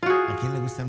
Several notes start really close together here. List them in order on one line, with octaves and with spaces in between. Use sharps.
F4 F#4 G#4